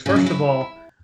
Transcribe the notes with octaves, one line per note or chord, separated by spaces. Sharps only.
C#3
F#3
E4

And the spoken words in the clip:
First of all,